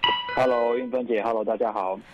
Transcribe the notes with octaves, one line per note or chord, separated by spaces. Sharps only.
B5
B4